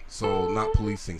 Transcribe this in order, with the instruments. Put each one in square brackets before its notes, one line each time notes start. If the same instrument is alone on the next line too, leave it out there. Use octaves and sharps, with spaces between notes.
[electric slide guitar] A4